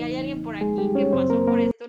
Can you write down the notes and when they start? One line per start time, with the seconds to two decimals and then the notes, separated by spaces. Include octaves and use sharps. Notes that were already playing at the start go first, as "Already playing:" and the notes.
Already playing: F#2 D3 F3 A#3 D#4
0.61 G#3 G#4
0.78 G3 G4
0.95 C#4 C#5
1.13 F#2 C#3 F#3 C4 C5
1.30 A#3 A#4
1.47 A#3 A#4